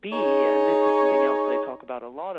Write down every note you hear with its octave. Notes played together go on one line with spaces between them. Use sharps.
D#4 G#4 C#5